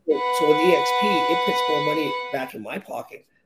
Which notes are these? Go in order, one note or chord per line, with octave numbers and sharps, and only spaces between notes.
B4 F#5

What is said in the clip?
So, so with EXP, it puts more money back in my pocket,